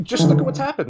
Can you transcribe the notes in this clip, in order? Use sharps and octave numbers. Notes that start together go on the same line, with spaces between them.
D#4
E3
D3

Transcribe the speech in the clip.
just look at what's happened.